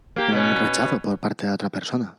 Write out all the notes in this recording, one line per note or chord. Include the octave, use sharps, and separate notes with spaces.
A#3 G4
B2 B3 C#4